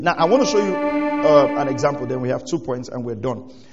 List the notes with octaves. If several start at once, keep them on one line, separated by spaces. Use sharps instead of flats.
D4 D5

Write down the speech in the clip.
Now, I want to show you uh, an example, then we have two points and we're done.